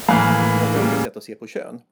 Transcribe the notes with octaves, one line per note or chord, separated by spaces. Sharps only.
A2 E3 A#3 F5
C#3 G3 A#3